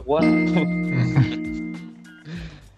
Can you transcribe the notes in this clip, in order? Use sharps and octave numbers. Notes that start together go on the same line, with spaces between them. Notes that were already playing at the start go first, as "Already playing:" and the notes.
F3 A#3 D#4 C7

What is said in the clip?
jugar.